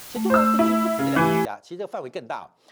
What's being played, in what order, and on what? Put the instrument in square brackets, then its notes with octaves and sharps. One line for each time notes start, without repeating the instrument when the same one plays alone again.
[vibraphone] A3
[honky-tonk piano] C5 E6
E4
C#3
[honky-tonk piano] E3 G#5 [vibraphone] A3 E4 G4